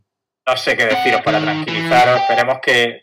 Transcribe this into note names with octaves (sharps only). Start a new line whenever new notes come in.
C3 F#5
D#3 D#4
E3
B2
G4 G5